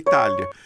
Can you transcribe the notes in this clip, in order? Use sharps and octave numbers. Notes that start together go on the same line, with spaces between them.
C#5